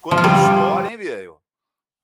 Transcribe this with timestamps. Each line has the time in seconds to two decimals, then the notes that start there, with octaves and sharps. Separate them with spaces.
0.11 F3
0.18 F4
0.24 G3